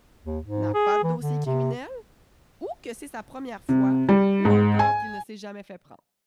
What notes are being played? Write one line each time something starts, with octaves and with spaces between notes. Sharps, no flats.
D#2
G#2
G#4
E3
D3
C3
C3
G3
G#2
G#5